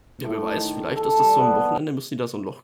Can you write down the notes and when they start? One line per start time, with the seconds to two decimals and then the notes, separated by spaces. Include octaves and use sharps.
0.24 A2
0.55 D#3
0.96 A4
1.18 G3
1.40 B3